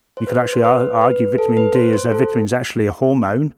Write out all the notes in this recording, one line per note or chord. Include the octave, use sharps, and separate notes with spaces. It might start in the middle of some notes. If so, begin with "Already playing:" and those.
C5
B4
C5
B4
B4
A4
B4
C5
C5
A4